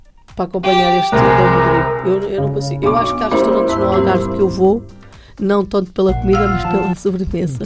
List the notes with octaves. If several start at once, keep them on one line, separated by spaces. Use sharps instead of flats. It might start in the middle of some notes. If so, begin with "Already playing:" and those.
G4
C2 C3 G#3 A#4
C#3
B1 D4 C#6 D6
A#3 C#4 E4 G4 C5
D#2 G#2 E6
G3 C4 G4
A#1 A#2 F#5
F4 F5 F#5 E6
F3 A5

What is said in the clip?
para acompanhar este Dom Rodrigo. Eu, eu não consigo. Eu acho que há restaurantes no Algarve que eu vou, não tanto pela comida, mas pela sobremesa.